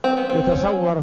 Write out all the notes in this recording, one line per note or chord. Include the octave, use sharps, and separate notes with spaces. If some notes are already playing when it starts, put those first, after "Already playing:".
C4
B3
C4
C#4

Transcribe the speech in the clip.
يتصور